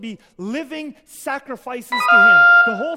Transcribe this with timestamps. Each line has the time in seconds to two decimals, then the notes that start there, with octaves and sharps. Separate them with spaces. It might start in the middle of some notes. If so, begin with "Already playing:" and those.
1.92 B5
2.00 D#6
2.08 F5